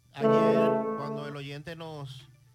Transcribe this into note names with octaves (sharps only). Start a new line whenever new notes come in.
C#3 E3 G#3 A3
A3